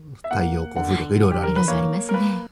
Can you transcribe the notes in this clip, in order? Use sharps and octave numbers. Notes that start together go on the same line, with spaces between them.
E5
A#3 F#5
D3 F#5
D3
G4
A#4
B4
A#3 C#5
A#4
A#3 B4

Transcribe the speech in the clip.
太陽光風力、はい、いろいろあります。いろいろありますね。